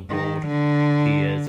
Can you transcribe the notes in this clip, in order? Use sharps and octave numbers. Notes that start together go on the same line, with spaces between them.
D#3
D3